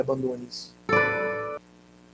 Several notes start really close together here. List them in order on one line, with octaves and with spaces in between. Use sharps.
A4 D5 B4